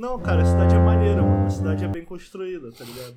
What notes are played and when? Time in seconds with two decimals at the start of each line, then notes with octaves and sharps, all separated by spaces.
0.22 F2
1.16 G2
1.63 G2